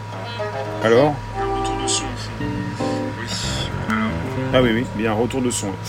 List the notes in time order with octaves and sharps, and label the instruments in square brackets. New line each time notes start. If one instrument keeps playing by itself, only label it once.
[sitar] F#2
A#3
G#3
C3
D#2
A#4
D#4
[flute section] E4 G4 G5
[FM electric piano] B1 D3 A#5
B2 D3 C4
[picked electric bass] C2
E1
F#1
A3
E2
C3
C3
G#1